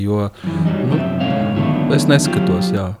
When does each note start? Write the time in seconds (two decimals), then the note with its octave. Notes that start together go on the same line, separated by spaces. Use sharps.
0.44 F#2 E3
0.65 F#3 G3 D#4
0.89 F#2 C3 F3 C4 G4 E5
1.20 G#2 D3 C#5 F5
1.57 D3 D#3 F#3 A3 B3 E4
2.24 F#3 F4 G4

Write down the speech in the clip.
Jo, nu, es neskatos, jā.